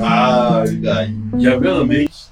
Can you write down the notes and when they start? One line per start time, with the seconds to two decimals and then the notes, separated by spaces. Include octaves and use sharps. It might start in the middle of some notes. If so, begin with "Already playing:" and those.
Already playing: A3
0.08 E3
0.49 E3
0.92 G#2
1.33 C#2 B3
1.61 C#4
1.75 C#2
1.89 D4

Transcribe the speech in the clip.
Ah, les gars. Il y avait un mec,